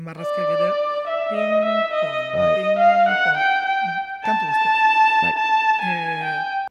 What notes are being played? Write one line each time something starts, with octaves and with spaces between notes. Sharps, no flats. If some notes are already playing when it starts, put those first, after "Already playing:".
D5
E5
D#5
E5
D#5
D#5
F5
F#5
G5
G5
A5
A5
A5
G#5
G5